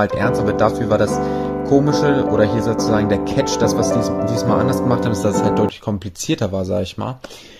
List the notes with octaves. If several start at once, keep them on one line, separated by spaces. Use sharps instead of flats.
C5
D2 D3 G3 B3 B4
D2 D3 G3 B3
A4
D2 D3 G3 B3 B4
D5
C5
B4
A4
D2 D3 G3 B3
A4
B4
F#2 D3 G3 B3 C5
E5
D5
E5
B4
F#2 D3 G3 B3 C5
B4
F#2 D3 G3 B3 A4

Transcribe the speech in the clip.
halt ernst, aber dafür war das Komische oder hier sozusagen der Catch, das, was dies, diesmal anders gemacht haben, ist, dass es halt deutlich komplizierter war, sag ich mal.